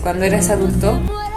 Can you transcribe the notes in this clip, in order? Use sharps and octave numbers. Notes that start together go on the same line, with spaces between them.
A#1 E3 F3
B1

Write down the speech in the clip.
Cuando eres adulto,